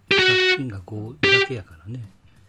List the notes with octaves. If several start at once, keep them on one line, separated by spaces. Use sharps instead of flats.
G4
F#4
G4